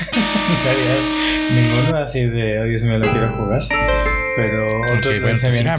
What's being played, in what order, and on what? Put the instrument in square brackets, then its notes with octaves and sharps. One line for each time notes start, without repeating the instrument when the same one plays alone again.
[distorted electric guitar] D#4 D5
[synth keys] C2 E6 [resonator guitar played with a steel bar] G#4 B4 G5
[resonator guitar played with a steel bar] D4 A4 [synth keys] A#5 [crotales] A#6 D7
[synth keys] C5
[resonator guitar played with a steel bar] A4 [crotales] C7
[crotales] G6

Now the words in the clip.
en realidad, ninguno así de, oh Dios mío, lo quiero jugar. Pero otros lanzamientos.